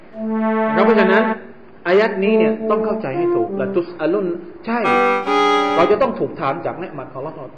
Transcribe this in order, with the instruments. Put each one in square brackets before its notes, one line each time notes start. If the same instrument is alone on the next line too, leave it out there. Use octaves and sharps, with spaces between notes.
[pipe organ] A3
[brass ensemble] A3
A3
F4
G3
[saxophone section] G3 B3
[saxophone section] G3 C#4 D4 [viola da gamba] G#4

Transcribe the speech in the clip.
นะครับเพราะฉะนั้นอายัดนี้เนี่ยต้องเข้าใจให้ถูกละตุสอลุนใช่เราจะต้องถูกถามจากเนืหมัดของลอ